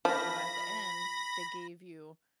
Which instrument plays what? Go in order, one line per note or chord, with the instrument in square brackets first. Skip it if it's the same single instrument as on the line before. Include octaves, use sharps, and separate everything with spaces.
[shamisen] F3 [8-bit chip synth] B5 A#6